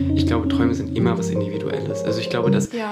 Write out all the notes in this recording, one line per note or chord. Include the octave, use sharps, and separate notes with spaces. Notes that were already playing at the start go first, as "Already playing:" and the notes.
Already playing: F2 C#3 C4 C#4
D#4
D#4
C#4
C4
G2 F3 G#3 G4
A#4
C5
A#4
G#4
C#5
C5
C5
C#3 G3 A#4